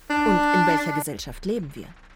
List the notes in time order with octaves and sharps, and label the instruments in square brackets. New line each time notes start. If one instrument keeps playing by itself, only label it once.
[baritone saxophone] D4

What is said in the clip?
Und in welcher Gesellschaft leben wir?